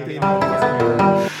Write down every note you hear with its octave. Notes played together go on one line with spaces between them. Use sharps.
G3
E4
B3
A#2
G3